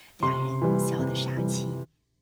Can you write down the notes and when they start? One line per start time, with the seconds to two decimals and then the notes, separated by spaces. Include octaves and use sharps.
0.23 C3 C6
0.62 E3 G3
0.99 C3
1.37 E3 G3